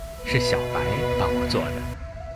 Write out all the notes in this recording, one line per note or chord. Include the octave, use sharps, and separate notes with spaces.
B2 B4